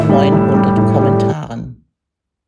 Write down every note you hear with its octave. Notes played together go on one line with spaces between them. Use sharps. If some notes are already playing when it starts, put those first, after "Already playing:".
Already playing: A2 E5
G3
A2
G3
A2
G3